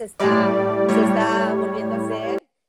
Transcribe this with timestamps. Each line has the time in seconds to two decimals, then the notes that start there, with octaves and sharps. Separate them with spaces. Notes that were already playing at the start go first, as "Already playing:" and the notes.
0.20 A2 G3 D5
0.89 A2 G3 C#5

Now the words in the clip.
está, se está volviendo a hacer